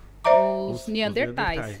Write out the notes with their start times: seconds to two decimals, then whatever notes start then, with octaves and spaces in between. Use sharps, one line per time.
0.24 C5 D5 E5 A#5 D6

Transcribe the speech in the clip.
os, Neandertais.